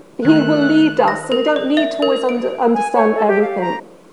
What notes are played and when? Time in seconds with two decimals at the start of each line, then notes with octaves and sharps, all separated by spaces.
0.25 D#3 A3 F#6
1.08 A#6
1.32 A#4
1.56 D5
1.77 E5
2.02 A#4
2.29 D7
2.74 G#5
2.95 C#5
3.15 A4
3.28 G4
3.42 F5
3.61 A#5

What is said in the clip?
He will lead us, and we don't need to always under, understand everything.